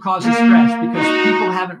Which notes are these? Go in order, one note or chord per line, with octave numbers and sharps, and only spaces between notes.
A#3
D#4 F#4